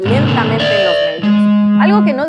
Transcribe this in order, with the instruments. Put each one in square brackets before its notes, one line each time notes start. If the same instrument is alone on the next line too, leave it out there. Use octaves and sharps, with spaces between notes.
[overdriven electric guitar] G#2 C3
A#2 D3
D5 E5
G#3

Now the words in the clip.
lentamente en los medios. Algo que no